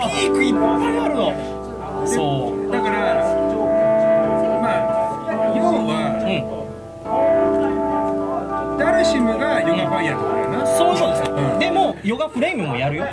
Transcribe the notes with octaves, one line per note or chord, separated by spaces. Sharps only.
G2 D3 G3 B3 G4 B4
E4 A4 B4
G2 D3 G3
A4
B4
E4 A4
D4 G4
A2 E3 B3
D4
E4
G4
E4 A4
E4 A4
E4 A4
A2 E3 A3
G2 E3 A3 E4 A4
D4 G4
E4
E4 A4
D4 G4
E4
D4 G4
A2 A3 E4
E4
E4
D4
E4
E4 A4
A4
G4 B4
E4 A4
G2 E3 B3 E4
D4 G4
E4
D4
E4
E4